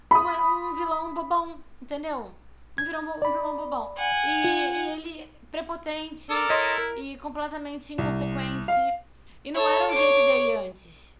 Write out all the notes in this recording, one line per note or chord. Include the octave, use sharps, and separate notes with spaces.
B5 D#6
G#6
D5 B5
F#5 G#5
F4
A4 A#4 D5
E4 C#5 D#5 C6
A#4
C2
F5
A4 C#5
C#5 D6